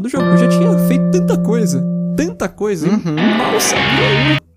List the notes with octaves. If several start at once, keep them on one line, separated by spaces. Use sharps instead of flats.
F3 D5
G#2 C3
F#2 A#2
C#2 C#4 F#4
D#4